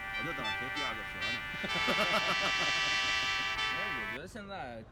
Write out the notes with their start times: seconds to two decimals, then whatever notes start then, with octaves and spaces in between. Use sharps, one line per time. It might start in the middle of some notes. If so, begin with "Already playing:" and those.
Already playing: G3 D4 G4
0.11 G5
0.43 A5
0.74 A4
1.21 G4
1.68 A3 E4 G4 A4
3.56 A3 E4 G4 A4